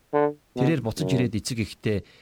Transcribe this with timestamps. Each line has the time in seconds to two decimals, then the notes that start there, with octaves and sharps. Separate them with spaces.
0.13 D3
0.56 B2
0.97 F#2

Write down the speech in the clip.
Тэрээр буцаж ирээд эцэг ихтэй